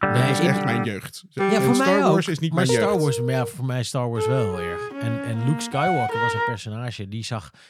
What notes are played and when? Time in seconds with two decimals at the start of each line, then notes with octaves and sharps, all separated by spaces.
0.03 D3 G3
1.39 G3
2.69 A#4
4.16 A4
4.53 G#4
4.94 C#4
5.37 A#3
5.74 F#5
6.12 A#4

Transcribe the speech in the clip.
Dat Nee, is echt mijn jeugd. Ja, En voor Star mij Wars ook. is niet maar mijn Star jeugd. Wars, maar ja, voor mij Star Wars wel heel erg. En, en Luke Skywalker was een personage die zag,